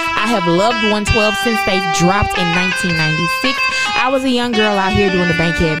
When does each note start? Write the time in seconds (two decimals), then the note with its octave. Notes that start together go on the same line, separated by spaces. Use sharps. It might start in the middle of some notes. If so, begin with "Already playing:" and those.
Already playing: E4
0.71 E4
1.08 G4
2.35 G#4
2.53 B4
2.71 C5
2.90 C5
3.44 C#5
3.58 C5
3.72 C5
3.85 G#4
4.54 F#4
5.08 D4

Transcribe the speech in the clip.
I have loved 112 since they dropped in 1996. I was a young girl out here doing the Bankhead